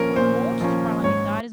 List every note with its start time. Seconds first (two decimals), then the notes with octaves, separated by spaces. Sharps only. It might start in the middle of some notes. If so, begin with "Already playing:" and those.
Already playing: A#2 F3 A#3 C#4 A#4 C#5
0.16 A#2 C5
0.61 F3 A#3 C#4
1.04 G#2 C#5